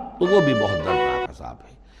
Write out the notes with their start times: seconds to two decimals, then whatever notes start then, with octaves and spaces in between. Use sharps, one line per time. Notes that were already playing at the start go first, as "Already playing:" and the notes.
0.24 D5
0.82 F#4 B4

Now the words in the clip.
تو وہ بھی بہت دردناک عذاب ہے۔